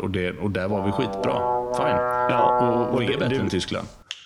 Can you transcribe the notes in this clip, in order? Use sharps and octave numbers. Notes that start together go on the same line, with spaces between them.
G2
B2
B2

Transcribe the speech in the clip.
Och, det, och där var vi skitbra. Fine. Ja, och, och, och är det, bättre det, än Tyskland.